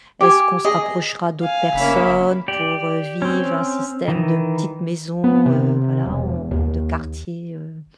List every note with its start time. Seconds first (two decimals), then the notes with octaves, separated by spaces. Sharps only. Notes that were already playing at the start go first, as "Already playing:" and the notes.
0.21 G4 G#5
0.65 G#4 D#5
1.41 F5 G#5
1.74 F#1 A#3 C#4 E5 B5
2.48 G4 D5
3.22 C4 C#4
4.08 D#3 E3
5.24 B3
5.46 C3
6.06 E1
6.51 D#2